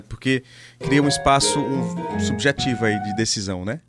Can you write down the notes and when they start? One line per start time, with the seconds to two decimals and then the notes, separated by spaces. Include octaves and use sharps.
0.81 D#3 F4 G4 A#4 B4
1.02 C#5 F5 F#5
1.40 D#4 G#4 A#4 C5
1.74 F3
1.96 D#4 E4 A#4 B4
2.09 F#2 D#3 G#3 F#5
2.58 A#2 E3 G3 F#5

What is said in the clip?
Porque cria um espaço um, subjetivo aí de decisão, né?